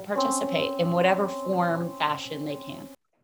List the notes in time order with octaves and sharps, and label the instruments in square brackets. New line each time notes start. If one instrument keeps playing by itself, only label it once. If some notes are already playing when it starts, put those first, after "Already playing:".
[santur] C4 C#4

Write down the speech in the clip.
participate in whatever form, fashion they can